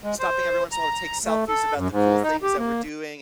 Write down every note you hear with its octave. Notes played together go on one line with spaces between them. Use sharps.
G#3
C5
A#5
A3
A4
F#2
G#2
D#4
G4
A#3